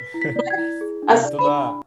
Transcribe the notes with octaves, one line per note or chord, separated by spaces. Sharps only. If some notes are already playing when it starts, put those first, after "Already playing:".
Already playing: B4 B6
E4
B6
D5
G#6
E4
G#4
D4
D5
B5
D4